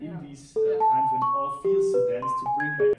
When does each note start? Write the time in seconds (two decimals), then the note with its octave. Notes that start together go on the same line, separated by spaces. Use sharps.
0.56 A4
0.80 A5
1.22 C#6
1.65 G4
1.94 B4
2.22 C6
2.46 G#5
2.60 G#6
2.80 G#4